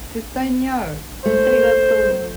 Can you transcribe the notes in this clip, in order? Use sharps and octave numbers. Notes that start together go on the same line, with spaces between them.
A3 C5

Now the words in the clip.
絶対似合う、ありがとう、うん。